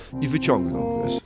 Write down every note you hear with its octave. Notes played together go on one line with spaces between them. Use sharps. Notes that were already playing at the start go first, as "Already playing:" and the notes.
C2 C4
C3 F3
C2 A#3
C3 F3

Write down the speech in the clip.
i wyciągnął, wiesz.